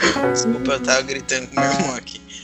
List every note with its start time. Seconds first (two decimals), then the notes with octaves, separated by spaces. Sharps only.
0.16 C#4
0.23 B2 B3
1.57 C#3 C#4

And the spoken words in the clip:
Desculpa, eu tava gritando com meu irmão aqui.